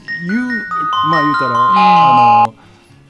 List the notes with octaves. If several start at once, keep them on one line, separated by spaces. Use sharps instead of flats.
A#6
F#6
A#6
D#6
C6
A#6
F6
C6
G#5
C6
G#5